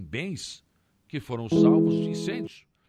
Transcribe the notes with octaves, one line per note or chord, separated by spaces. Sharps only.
E3 G#3